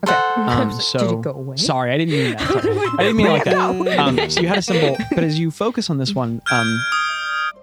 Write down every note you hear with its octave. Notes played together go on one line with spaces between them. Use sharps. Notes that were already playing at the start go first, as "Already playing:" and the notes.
A4 C5 F#5
C4 D#5
G#2
A#2 C6 E6
A2
G#3
F#3
B1
D#2
A#3
G5
F6 G6 G#6 D7
D#6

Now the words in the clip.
Okay. Um, like, so did it go away? sorry, I didn't mean that. Sorry. I didn't mean it like that. Um, so you had a symbol, but as you focus on this one, um,